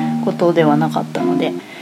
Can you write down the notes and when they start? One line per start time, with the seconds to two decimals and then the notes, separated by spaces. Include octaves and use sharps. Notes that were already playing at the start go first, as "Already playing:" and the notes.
Already playing: D#3 A#3 D#4 G5
0.55 D#3 A#3 D#4
1.18 F3 C4 F4 F5